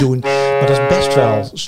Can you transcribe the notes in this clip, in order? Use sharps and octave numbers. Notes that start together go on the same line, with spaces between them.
C#3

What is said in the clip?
doen. Maar dat is best wel